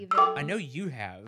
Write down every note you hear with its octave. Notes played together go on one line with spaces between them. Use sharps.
E6
A4 E5 G5 D6